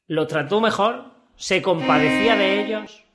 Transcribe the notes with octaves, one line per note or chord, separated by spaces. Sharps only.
C4 D#4